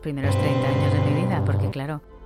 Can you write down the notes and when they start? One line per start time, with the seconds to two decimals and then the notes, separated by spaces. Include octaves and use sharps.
0.24 G2 B2 C4 B4